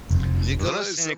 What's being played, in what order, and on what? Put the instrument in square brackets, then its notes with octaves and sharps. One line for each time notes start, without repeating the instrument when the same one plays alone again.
[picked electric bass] F1